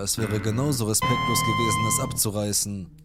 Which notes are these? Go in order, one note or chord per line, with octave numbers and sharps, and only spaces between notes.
F#2 A2
D#1 C3 C6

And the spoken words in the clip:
es wäre genauso respektlos gewesen, es abzureißen.